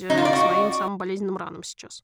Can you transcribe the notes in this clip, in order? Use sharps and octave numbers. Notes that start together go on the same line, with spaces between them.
D#4
F4
D5
F#4